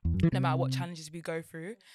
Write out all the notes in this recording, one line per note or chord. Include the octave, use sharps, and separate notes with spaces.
E2
F#2
E3
C3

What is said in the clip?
no matter what challenges we go through.